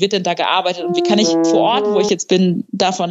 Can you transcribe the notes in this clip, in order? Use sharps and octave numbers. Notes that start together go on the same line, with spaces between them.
F4
E3
G#3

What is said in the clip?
wird denn da gearbeitet und wie kann ich vor Ort, wo ich jetzt bin, davon